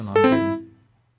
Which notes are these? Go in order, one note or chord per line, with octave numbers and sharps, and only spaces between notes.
A4
C4
E4